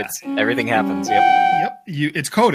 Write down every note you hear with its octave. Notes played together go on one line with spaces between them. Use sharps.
C#4
G3 C#4
F#5 G5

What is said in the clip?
It's everything happens. Yep. Yep. You it's code.